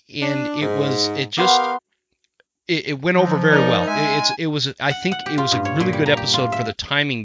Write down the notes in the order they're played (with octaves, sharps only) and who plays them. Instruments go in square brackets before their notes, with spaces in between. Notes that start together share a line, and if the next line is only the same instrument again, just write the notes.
[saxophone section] D4
G#2
[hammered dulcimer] B3 C6 [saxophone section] G4 A#4 F5
[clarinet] F3 [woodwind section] F#3 G#3 D#4
[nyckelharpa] D#4 A#4 [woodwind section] C#5 D5
[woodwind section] G#3 [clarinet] E5 [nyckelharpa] G#5
[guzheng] F#5
F#5
G4
F4
G2
C#5
A#2
G3
A#5
G4
F4
E5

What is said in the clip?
and it was it just it, it went over very well. It, it's it was I think it was a really good episode for the timing